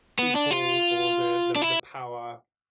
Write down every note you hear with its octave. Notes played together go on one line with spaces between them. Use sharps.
B3
D4
F4
D4
E4